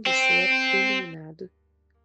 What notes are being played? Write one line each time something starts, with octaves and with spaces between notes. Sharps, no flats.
C4